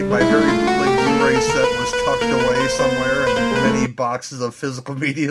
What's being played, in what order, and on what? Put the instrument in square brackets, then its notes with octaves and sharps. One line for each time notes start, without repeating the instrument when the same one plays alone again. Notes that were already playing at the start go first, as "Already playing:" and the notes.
Already playing: [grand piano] G3
G#3
[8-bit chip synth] E4
[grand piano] A3
[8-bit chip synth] F4
F#4
G4
A#4
[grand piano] A#3 [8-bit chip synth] A4
[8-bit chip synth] A#4
A4
A#4
B4
B4
[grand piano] A#3 [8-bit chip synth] A#4
[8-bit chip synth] B4
B4
C5
[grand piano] B3 [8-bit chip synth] C5
[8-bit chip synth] B4
[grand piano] A#3 [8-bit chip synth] C5
[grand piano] G#3 [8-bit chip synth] B4
[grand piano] A3